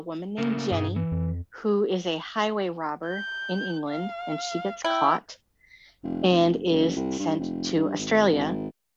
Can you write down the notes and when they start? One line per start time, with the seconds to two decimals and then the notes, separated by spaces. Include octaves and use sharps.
0.38 C#3 A3 A#3
0.72 G2 B2 G#4
0.96 E3
1.12 F2
3.07 G6
3.88 F5
4.85 E4 G5
6.03 F1
6.30 F1
6.70 F#1
6.96 C2
7.19 G2
7.39 F1
7.77 G2
7.99 G#1
8.31 G#1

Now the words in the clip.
woman named Jenny who is a highway robber in England, and she gets caught and is sent to Australia